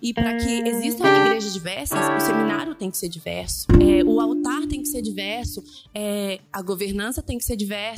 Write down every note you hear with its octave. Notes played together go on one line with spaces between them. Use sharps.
A#3
C#3 D4 G4
D3 C#4 D4 E4 G4 C#5
D4 F4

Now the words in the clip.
E para que exista igrejas diversas, o seminário tem que ser diverso, é, o altar tem que ser diverso, é, a governança tem que ser diversa.